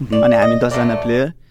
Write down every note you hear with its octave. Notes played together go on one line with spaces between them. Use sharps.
D5
D#5
A#2 F#3 A3 D5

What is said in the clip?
अनि हामी दसजना प्लेयर